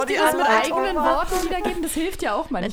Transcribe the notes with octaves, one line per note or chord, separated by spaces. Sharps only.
D#4
A3
C4
E4
F#4
G#4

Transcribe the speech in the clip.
ich die dir das mit Anleitung eigenen war. Worten wiedergeben? Das hilft ja auch manchmal.